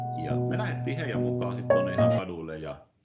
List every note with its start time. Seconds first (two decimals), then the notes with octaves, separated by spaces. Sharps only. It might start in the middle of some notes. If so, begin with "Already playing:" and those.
Already playing: B2 F#5
0.30 B2
1.14 B2
1.70 C#5
1.98 A#2 D#5